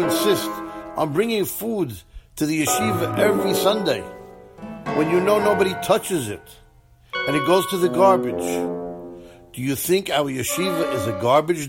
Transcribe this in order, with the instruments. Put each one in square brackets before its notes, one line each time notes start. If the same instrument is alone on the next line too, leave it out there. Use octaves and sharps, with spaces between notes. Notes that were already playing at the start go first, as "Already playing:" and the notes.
[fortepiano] E3 G#3 E4 C5
[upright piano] F#4 B4 F#5 D#6
A1
F#3 G3 A#3 D4 A4 E5
F#3 F#4 G4 A4 B4
[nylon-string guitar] E3 A3
[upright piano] F#1 C#6 [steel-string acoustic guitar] D#2 A4 [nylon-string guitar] F#4 E5 F5
[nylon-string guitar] F#2 F3 G5 [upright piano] F5 A#5 F#6
[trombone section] F#3 B4 [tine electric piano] C#6 F#6
[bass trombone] B2
F2
[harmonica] C#4 D5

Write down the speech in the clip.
insist on bringing food to the yeshiva every Sunday when you know nobody touches it and it goes to the garbage? Do you think our yeshiva is a garbage